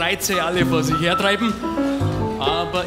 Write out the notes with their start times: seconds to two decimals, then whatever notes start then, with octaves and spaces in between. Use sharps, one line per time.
0.33 D#6
0.60 C3
0.91 E6
1.12 E6
1.63 E4
1.77 C#4
2.00 G#1
2.20 A3
2.46 G#4